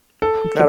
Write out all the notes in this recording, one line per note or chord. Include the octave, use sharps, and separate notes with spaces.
A4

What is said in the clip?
Y claro.